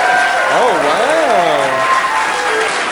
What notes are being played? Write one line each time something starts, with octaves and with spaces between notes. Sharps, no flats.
G6
C5
A#5
D#6
A#4
F5
E5
C6
C6
A5
B4
A4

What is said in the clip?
Oh wow!